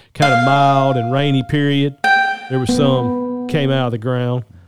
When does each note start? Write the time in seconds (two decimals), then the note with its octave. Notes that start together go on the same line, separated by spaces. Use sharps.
0.22 F5
2.04 G5
2.69 B3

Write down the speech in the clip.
kind of mild and rainy period. There was some came out of the ground.